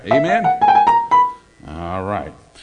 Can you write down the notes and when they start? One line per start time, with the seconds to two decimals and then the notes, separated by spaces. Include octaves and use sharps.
0.11 E5
0.28 F5
0.44 F#5
0.61 G#5
0.68 G5
0.75 G#5
0.87 A#5
1.11 B5